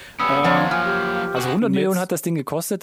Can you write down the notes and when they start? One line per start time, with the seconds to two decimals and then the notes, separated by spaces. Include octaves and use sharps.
0.20 G3 B3 C#4 B5 D#6 E6 C#7
0.44 F2 F3 F#3 A#3 C#5 F#5
0.71 F3 G#5 F6
0.85 G4
1.36 F#4 G#4 F#5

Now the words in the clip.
Äh, also 100 Millionen hat das Ding gekostet.